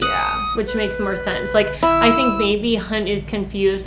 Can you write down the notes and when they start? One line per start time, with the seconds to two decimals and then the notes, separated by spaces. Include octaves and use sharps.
0.02 F#5 D#6
0.66 B4
1.82 E4 E6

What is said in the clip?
Yeah. which makes more sense. Like I think maybe Hunt is confused.